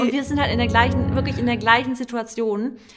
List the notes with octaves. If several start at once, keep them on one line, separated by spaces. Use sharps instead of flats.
F#1 D#2 A2 C#4